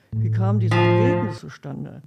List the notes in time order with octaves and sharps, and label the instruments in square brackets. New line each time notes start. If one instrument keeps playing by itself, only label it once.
[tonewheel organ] A2
[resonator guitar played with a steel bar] F3